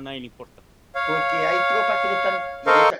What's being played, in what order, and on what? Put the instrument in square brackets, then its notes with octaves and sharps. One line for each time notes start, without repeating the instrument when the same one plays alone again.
[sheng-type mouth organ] C#5 F5
A4 A#4 C5 D#5 F5 C#6